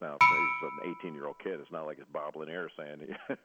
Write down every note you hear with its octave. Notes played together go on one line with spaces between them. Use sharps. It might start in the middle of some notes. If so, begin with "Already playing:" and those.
B5 E6 C#7 D7